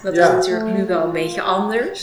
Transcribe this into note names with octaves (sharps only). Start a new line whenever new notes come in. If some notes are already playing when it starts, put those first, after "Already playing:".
F#4
A3
F4
G4